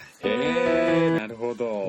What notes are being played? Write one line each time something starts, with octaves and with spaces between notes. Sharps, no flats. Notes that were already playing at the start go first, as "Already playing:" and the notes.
B3
B3
E4
E3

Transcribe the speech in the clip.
へえなるほど。